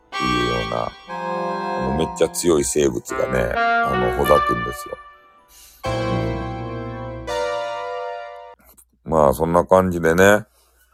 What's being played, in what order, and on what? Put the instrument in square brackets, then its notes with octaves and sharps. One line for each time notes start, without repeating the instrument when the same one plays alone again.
[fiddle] G4 C#6
[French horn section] F3 G3 [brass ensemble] C4 F5 F#5 [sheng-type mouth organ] C5 G#5 [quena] A#5
[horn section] C3
A#3
F#4
D5
[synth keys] B1 A#2 E4 C5 G5 C#6
B4 D5 F5 A#5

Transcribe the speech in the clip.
ていうような、あの、めっちゃ強い生物がね、あの、ほざくんですよ。うん。まあ、そんな感じでね、